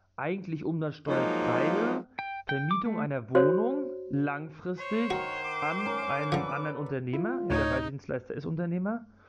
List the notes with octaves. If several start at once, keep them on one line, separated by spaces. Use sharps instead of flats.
F3 F#3 G#3 A#3 D#4 F4
G5
G5
D6
A3
F#4 C5 C#5
C5 C#5
D#3 F#4 A#4 F#5
D6
C#4 A#4
D3 F3 A4 B4 D5
E4 F4
D2 A2 D#4 C#5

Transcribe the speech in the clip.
eigentlich umsatzsteuerfreie Vermietung einer Wohnung langfristig an einen anderen Unternehmer. Ja, der Reisedienstleister ist Unternehmer.